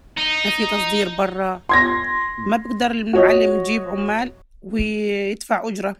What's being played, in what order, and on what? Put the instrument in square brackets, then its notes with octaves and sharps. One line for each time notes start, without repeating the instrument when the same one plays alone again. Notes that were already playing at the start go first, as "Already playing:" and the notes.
[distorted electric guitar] D#4
[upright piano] C6 G#6 A#6
F#4 C#5 D#5